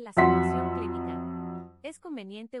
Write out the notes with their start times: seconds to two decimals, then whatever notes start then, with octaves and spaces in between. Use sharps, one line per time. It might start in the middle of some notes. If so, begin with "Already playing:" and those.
0.17 F2 F#3 E5 F#5 C6 B6